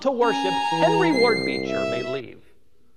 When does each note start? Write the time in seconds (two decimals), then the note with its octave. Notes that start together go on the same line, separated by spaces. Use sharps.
0.23 C#4 G#5 A#5
0.72 E3
1.12 C2 C7
1.67 E5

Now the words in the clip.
to worship Henry Ward Beecher may leave.